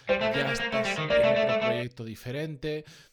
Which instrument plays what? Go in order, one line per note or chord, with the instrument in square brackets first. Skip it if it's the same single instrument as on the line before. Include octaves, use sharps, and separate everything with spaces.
[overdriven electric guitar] G3 [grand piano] C5
[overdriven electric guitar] A3
A#3
A#3
A#3
A3
G3
D#3
[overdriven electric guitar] A#3 [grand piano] D5
[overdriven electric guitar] A3
A3
A3
A3